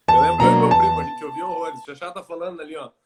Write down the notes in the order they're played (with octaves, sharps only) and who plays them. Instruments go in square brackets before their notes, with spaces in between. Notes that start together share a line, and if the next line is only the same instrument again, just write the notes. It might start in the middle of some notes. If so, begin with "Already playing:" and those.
[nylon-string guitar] E2 [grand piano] A5
[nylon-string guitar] B2 F#3 A#3 D4 [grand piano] A#5
[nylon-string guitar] E2 [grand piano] A5